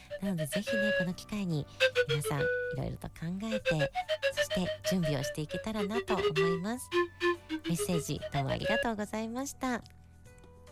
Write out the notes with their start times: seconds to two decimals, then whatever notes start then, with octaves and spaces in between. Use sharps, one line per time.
0.10 D5
0.24 D#5
0.38 D#5
0.52 D#5
0.66 C#5
1.80 C5
1.95 B4
2.09 A#4
2.24 A4
2.37 B4
3.51 C5
3.65 C5
3.80 C#5
3.94 F#5
4.08 D#5
4.22 C#5
4.37 D5
4.50 D#5
4.65 D#5
4.84 D#5
5.03 D#5
5.21 D5
5.50 C#5
5.79 G#4
5.93 G4
6.08 F#4
6.17 G4
6.22 G#4
6.36 G4
6.92 F4
7.21 F4
7.49 D#4
7.64 E4
7.78 G#4
7.91 G#4
8.21 D#5
8.34 F5
8.48 D#5
8.63 C#5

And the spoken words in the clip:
なのでぜひねこの機会に皆さんいろいろと考えてそして準備をしていけたらなと思います。メッセージどうもありがとうございました。